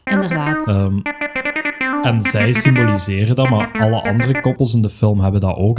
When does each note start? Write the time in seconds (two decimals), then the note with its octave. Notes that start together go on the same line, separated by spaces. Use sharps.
0.07 C4
0.16 D4
0.31 C4
0.46 D#4
1.06 D4
1.21 D4
1.36 C4
1.45 D4
1.56 D#4
1.65 D4
1.81 C4
1.93 D4
2.07 C4
2.25 C4
2.40 A#3
2.55 A3
2.65 D#4
2.76 D4
3.45 C4
3.60 A#3
3.75 A3
4.05 A#3
4.20 C4
4.35 D4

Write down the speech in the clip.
Inderdaad. Ehm, en zij symboliseren dat, maar alle andere koppels in de film hebben dat ook.